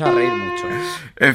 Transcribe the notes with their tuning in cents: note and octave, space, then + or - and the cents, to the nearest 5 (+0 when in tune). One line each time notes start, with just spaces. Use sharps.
F4 +25